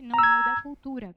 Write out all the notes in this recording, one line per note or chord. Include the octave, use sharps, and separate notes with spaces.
A#5 E6 G#6